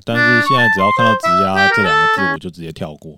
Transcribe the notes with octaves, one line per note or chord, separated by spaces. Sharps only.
D4
C#6
A5
C6
C5
E5
G4
A#4
A4
C#4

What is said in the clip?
但是现在只要看到“质押”这两个字，我就直接跳过。